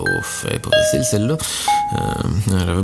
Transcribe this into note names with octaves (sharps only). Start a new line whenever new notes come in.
G6
D#5
G#5